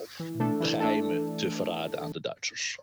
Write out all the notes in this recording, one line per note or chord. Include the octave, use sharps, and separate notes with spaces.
E3
A3 D4 A4
E3
A3 D4 A4